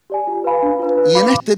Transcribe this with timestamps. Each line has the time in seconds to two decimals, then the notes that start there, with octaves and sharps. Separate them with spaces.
0.10 G4 D5 G#5
0.27 F4
0.44 B4 F5 G#5 B5
0.63 D4
0.79 F4 B4
0.97 B4
1.15 F5 B5 D6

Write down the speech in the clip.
Y en este